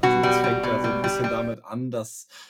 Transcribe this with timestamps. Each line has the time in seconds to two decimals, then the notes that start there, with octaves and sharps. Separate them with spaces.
0.03 B2 F#4
0.23 G3
0.44 G3
0.63 B2
0.84 G3
1.04 G3
1.24 G3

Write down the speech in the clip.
Also das fängt ja so ein bisschen damit an, dass,